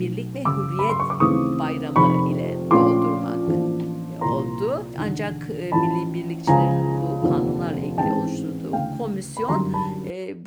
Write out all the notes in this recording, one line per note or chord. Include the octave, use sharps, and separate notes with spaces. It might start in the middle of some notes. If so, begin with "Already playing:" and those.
Already playing: B1 B2 F#3 A3
F#1 F#2 C#3 D6 E6
B5
C6
C#6
D6
D#2 C#3 E3 A3 C4 C#6 D#6
F1 F2 C3 D#3 B5 C#6
A#1 A#2 F3 A3 C#4 C6 D6
A1 A2 F3 A#3 D4
C2 A#2 F3 A#3 A#5 C6
E1 D#2 D3
A1 A2 F3 A5 B5
C#2 C#3 F3 G#3 G#5 A#5
F1 D#2 D3 F3 A#3
A1 G#2 E3 G#3 C4 G5 A5
D2 C#3 E3 A3 F5 G5
B5
G1 F#2 D#3 G3 A#5 C6
A5 B5